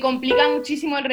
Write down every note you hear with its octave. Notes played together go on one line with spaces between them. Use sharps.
B4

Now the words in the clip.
complica muchísimo